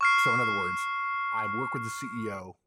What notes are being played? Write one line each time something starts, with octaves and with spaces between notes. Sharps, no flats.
C#6 F6 C7